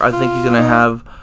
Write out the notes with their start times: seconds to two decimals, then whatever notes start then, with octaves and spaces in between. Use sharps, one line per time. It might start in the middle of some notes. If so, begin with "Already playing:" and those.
0.13 F4
0.58 D#4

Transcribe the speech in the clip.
I think he's gonna have